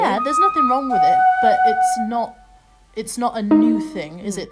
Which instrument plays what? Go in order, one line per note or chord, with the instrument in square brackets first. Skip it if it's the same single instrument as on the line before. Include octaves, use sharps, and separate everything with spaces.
[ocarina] D#6
F#5
[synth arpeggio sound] D#4